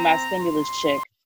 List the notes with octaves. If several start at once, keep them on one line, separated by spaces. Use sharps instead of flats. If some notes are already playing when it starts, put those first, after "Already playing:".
Already playing: C4 A#5
C6